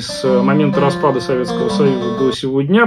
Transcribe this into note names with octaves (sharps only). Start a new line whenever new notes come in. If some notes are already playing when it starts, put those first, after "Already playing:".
D4
G3
F3
A#3
A3
G3
G3
A3
A3